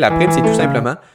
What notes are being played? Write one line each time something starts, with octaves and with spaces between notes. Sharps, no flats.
E3
E3
A3
C#3